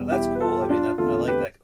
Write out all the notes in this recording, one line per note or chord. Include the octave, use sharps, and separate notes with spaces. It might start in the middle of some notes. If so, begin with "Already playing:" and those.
Already playing: E2 B2 G3
E4 G4
B4
F4 A4
G4
D4 F4
E2 D3 A3 C4 F4 A4
G4 B4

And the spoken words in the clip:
That's cool. I mean that I like that.